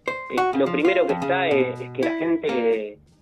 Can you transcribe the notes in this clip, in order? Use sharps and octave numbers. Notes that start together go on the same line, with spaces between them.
C5
F#4
C#3
F3
F4
F2
C#3
B2
E4
A#3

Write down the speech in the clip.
eh, lo primero que está es, que la gente,